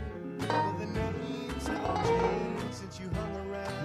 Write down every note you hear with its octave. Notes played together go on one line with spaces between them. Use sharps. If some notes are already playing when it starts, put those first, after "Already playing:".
Already playing: G#3
F3
C#3
C#3
D#3 D#4
F3
D#3
C#3
C3
C#3
C3
C#3 D#4
G#4
F3 F#4
G#4
F3 A#4
F#3 A#4
G#3 G#4
A#3
G#3
A#3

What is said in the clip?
Well, the names have all changed since you hung around.